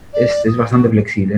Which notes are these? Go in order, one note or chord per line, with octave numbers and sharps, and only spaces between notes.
D5
D#6
F#4